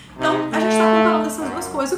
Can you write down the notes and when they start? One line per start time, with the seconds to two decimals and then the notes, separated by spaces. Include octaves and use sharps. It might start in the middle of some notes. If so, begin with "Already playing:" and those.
0.18 C3 D#4
0.51 A3
1.40 F#2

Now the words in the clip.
Então, a gente está comparando essas duas coisas.